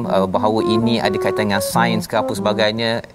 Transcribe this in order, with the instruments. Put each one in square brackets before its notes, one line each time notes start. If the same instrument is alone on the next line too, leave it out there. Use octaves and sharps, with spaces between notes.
[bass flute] F#3
B3
F4
A3
F#4
C#5
F3
C4
G3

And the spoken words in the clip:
uh, bahawa ini ada kaitan dengan sains ke apa sebagainya.